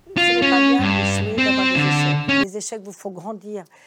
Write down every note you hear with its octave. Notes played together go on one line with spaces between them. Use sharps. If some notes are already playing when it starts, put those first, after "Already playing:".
F4
C#4
G2
C4
D3
C#4